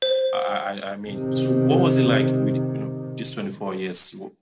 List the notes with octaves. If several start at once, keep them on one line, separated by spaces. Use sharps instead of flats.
C5
C3 D#3